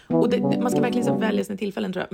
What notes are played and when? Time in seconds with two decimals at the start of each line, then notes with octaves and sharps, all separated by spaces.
0.11 E3 B3
0.30 G3
0.41 C#3
0.51 D4
0.72 D3 F#4
0.92 B3
1.03 C#3
1.13 G3